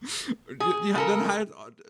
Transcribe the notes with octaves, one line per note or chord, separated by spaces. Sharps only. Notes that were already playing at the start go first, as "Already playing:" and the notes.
G#4
C#3 A4 A#4